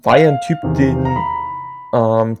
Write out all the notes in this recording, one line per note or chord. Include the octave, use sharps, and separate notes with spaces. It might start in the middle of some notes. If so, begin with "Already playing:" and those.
F5
E2 C3 D#3
A#5
B5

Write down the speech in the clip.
war ja ein Typ, den ähm,